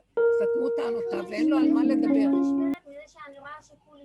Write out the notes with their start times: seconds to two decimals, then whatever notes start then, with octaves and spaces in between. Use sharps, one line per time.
0.17 A#4
1.14 F4
1.38 D#4
1.62 C#4
1.85 A#3
2.10 C#4
2.33 F4
2.58 F4